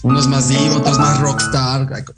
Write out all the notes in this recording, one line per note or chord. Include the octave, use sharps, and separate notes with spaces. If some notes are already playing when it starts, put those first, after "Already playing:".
B2 D#6
A3 C#4
D#6
A2 E6
F#6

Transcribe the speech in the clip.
Uno es más divo, otro es más rockstar,